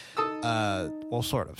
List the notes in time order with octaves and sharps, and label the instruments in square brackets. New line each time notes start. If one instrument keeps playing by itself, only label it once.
[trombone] D#4 [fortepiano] A4 D#6 E6